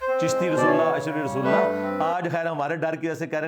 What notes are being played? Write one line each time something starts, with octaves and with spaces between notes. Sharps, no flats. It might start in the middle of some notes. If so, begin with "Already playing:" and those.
Already playing: C5
C4
G#3
B2
D5
E3 C#5
C#3
C#3
G3
A3 B4
G2
C4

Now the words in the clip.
چشتی رسول اللہ اشر رسول اللہ، آج خیر ہمارے ڈر کی وجہ سے کہہ رہے